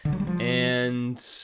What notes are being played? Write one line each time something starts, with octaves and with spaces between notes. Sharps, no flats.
D3
F#3
G3
F3